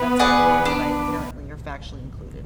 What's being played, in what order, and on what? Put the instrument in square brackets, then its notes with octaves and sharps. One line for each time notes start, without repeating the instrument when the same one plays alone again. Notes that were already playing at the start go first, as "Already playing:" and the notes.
Already playing: [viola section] B3 B4
[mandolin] G#4 D5 F#5
D4